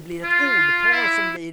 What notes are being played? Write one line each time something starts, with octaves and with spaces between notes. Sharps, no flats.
F4
E4